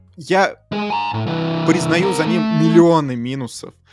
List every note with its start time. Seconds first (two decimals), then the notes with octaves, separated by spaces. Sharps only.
0.72 G#3 G#4
0.90 G#5 A#5
1.14 A2
1.27 C2 E3
2.02 C4 A#4
2.27 A3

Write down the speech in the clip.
Я признаю за ним миллионы минусов.